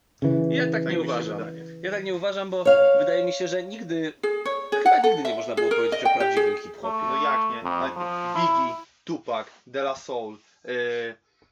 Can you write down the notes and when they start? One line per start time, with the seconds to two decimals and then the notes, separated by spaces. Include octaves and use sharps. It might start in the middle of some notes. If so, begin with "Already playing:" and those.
0.22 C#3 E3
2.65 C#5 F5
4.23 G#4
4.45 C#5
4.72 G#4
4.86 F#5
5.04 A4
5.25 E5
5.57 G#4
5.71 A#4
5.92 D#5
6.05 G5
6.20 G4
6.37 G#4
6.84 A3
7.63 F2
7.97 F3
8.35 E4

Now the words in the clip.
ja tak, Tak nie uważam. Ja tak nie uważam, bo wydaje mi się, że nigdy, chyba nigdy nie można było powiedzieć o prawdziwym hip-hopie. No jak nie? A, Biggie, Tupac, De La Soul, y,